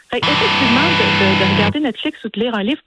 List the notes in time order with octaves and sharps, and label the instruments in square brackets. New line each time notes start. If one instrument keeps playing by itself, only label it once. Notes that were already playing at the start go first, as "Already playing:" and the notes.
[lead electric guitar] G2 E3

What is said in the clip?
effectivement, de, de, regarder Netflix ou de lire un livre.